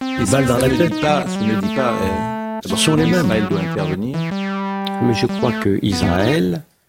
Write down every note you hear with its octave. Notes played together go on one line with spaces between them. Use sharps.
C4
C4
B3
D#4
D#4
F#3
F#3
G3
A3
A3
B3
F#3
E3
D#3
E3
G3
G3
A3
B3
D#4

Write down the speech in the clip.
dans ça, la ne Dit pas, ça ne dit pas. Euh, ce sont les mêmes. Israël doit intervenir. Mais je crois que Israël